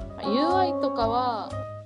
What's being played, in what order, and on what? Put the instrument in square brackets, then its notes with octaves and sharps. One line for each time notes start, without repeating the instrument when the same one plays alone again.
[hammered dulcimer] C4 C#4 G#5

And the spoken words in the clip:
UI とかは